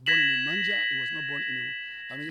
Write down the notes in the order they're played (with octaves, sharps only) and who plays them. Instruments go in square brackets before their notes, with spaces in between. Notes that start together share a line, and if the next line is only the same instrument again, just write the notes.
[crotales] G#6 A#6 B6 E7 F#7